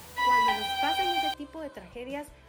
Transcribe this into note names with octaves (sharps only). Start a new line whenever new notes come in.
B5
G5